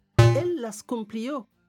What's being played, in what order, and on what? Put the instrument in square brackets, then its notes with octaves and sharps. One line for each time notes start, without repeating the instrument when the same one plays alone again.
[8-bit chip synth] A#2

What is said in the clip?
Él las cumplió